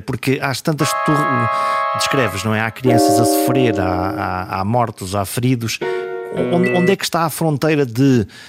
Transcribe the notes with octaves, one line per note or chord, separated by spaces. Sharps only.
C#5 D#5 E5 G#5 C6 C#6
D#4 G4 C#5 D5 F5
F#4 A#4 F5
B2
B6 E7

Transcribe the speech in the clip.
Porque há tantas tu descreves, não é? Há crianças a sofrer, há, há, há mortos, há feridos. Onde, é que está a fronteira de